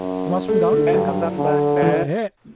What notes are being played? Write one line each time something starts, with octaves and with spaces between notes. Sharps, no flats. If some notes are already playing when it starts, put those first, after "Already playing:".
Already playing: F#2
A3
D3
G2 F#3
D3
E3